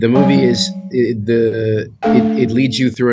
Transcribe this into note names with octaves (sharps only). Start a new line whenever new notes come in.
F#3 G3 C#5 G#5
A3 D4 A4 F5 G5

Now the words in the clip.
the movie is it, the it, it leads you through